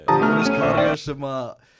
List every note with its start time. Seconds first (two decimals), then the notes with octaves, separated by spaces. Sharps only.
0.08 D3 F3 G4 A5 A#5 D#6
0.21 B2 A3 F6
0.42 C#4 D#7
0.61 A#1 C5 E5 C#6
0.77 C5 D5 E5 G5